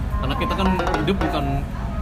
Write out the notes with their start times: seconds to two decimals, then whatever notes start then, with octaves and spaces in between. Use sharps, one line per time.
0.11 C6
0.22 C#6
0.35 C6
0.58 C6
0.65 F#3 A#5
0.78 F3 F#5
0.84 F#3 G#5
0.94 G#3
1.21 F#3 F5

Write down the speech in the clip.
karena kita kan hidup bukan